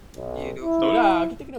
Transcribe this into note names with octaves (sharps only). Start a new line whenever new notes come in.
B1
E4